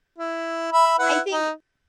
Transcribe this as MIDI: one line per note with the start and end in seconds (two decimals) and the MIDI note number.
0.18 0.69 64
0.73 0.99 76
0.73 0.99 83
0.99 1.20 64
0.99 1.20 71
0.99 1.20 78
1.32 1.50 63